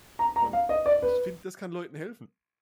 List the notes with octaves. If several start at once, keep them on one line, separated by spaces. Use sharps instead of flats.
A#5
A#5
F5
D#5
D5
B4